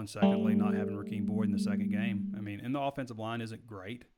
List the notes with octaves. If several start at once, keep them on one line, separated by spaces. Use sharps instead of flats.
G3 A3